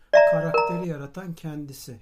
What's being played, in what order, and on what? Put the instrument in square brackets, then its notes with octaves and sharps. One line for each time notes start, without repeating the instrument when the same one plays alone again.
[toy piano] D5 E5 A#5
A#4 A#5